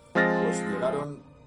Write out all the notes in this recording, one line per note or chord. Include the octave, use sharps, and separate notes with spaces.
F3 G#3 C4 F6 A6 A#6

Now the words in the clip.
pues llegaron